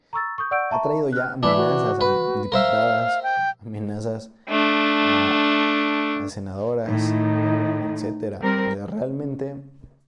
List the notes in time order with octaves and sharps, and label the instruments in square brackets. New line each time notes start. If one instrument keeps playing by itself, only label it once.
[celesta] A#5 C#6 E6 A6
C#6 D#6 G6
D5 F#5 C#6 E6 G6 D7
E5 A5 A#5 C#6
F6 F#6
[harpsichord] E3 D4 [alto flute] E5
[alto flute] F#4
[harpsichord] B4
[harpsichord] A#4 C5 E5 [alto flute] F5
[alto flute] G5
[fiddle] A3 D4
[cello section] A2 D#3 [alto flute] D#4
[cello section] G3 C4 A#4